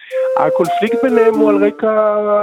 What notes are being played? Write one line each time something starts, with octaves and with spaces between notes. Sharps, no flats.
C5
F5
A#4
A4
D4